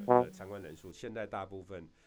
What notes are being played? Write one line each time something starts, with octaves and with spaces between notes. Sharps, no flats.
B2